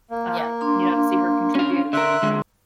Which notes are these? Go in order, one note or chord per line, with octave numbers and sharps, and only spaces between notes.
A#3
D4 C6
C#4 F5
D3 A#4 E5 C6 F#6
D3 G#3